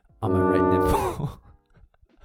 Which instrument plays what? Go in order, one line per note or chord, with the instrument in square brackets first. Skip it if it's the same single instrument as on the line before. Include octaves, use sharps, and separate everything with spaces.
[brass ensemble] F#2 D4